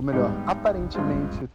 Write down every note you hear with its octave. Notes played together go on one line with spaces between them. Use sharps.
G#1 G#2 G3 B3 D#4 G4
G2 F3 G#3 C4 F4